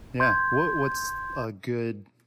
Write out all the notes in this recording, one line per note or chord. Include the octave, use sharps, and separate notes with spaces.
C6 G6 G#6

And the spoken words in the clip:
Yeah. What, what's a good